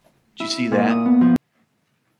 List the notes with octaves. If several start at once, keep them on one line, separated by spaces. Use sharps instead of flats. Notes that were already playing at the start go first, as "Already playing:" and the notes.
E4
A#2
D#6
B3
F3